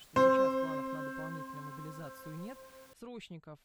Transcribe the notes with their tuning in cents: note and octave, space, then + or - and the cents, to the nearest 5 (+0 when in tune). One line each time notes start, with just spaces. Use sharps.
C4 +25 C5 +5